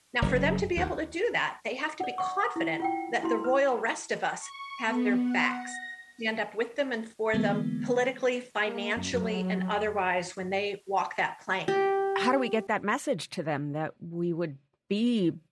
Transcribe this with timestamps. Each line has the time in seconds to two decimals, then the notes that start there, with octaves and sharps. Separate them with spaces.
0.22 F#1
0.77 D#2
2.00 D5 F#5
2.18 F#5 C#6
2.56 E4
2.80 F4 F#5 G5
3.23 E4 F#4 C6
3.44 B4
4.40 C#6
4.86 B3
5.23 F#5
5.59 A#6
7.34 D3 E3 G#3 A#3 B3
8.67 A#3
8.96 F#2
9.14 F#3
11.68 G4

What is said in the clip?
Now, for them to be able to do that, they have to be confident that the royal rest of us have their backs, stand up with them and for them politically, financially, and otherwise when they walk that plank. How do we get that message to them that we would be